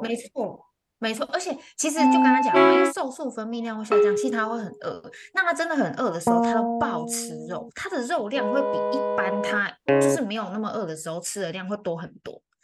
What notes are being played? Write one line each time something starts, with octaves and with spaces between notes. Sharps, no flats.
C4 A5
C#4 E4 F#4
G#4
A#3
G#3 B4
C#3 D#4 C5 C#5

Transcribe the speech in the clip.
没错。没错，而且其实就刚刚讲嘛，因为瘦素分泌量会下降，其实他会很饿。那他真的很饿的时候，他都暴吃肉，他的肉量会比一般他就是没有那么饿的时候吃的量会多很多，